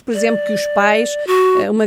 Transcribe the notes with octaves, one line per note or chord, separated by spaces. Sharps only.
D5
F#4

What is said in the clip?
por exemplo, que os pais, uma